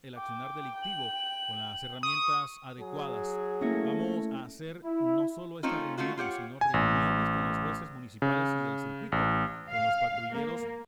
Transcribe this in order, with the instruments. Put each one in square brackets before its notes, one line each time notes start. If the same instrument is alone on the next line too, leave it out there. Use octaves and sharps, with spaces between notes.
[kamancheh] G5 [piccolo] D6
[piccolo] F#7
[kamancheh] C#6 [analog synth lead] D#6
[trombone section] F#3 G#4
[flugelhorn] A3 [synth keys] A#3 A#6 [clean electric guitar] C#4 E4 C#5
[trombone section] E4
[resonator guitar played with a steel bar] A3 C4 C#4 D#4 F4
G#3 A3 C#4 F4 F#4
F4 G4 C#5 F#5
[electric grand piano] G#5
A1
C#3
A1
[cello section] F5
A#3